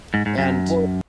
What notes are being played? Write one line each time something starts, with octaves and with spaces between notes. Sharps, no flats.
G#2
G#2
F#2